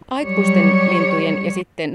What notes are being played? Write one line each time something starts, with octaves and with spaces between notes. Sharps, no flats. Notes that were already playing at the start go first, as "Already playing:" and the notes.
F#3 G3 C#5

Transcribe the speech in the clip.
aikuisten lintujen ja sitten